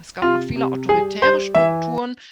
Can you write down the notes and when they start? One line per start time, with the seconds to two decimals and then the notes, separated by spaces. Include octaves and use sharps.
0.22 C3 F4
0.56 C3
0.89 G3 G#4
1.22 G3 C5
1.55 E3 E5